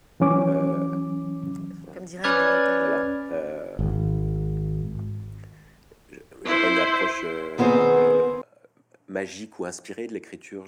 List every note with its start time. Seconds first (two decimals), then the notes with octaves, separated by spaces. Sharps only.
0.20 E3 F#3 C#4 D6
2.24 C#4 B4 D5 F6 G#6
3.79 G#1
6.45 E4 C5
7.58 D#3 B3 C4 G#4 C5